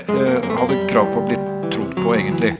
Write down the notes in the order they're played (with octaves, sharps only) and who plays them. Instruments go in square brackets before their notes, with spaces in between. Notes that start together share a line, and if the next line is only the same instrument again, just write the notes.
[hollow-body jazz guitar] F#2 G#3
F#2 A#3
F#2 A#3
A3
F#2 A#3
G3
F#2
E3
D2
D2
D2
E3
C3
D2 F#3
D2
E3